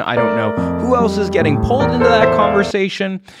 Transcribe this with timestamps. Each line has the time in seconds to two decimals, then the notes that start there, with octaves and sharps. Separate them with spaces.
0.17 A3 A#4 D5
0.57 F2
0.99 G3
1.40 A2
1.80 E2 A#4 D5
2.00 A4 C5
2.21 E2 C5 E5
2.42 D5 F5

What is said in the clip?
I don't know who else is getting pulled into that conversation.